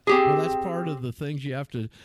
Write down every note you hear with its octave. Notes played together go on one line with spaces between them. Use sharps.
C4 G4 G#4